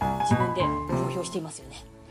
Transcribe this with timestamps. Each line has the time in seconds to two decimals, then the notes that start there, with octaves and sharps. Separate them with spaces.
0.01 C2 G#5
0.20 G#5
0.31 B2
0.40 B5
0.60 D2 C6
0.89 C3 F3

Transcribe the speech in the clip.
自分で公表していますよね。